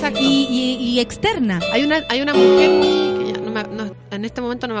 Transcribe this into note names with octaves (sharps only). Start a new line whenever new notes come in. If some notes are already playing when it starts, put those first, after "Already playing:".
Already playing: G#2 D#3
D5 E5
D5 E5
B2 G#3 C#4 D#5 F5
E5 F#5
F5 G5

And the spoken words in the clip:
y, y- y externa. Hay una, hay una mujer muy, que no me- no- en este momento no me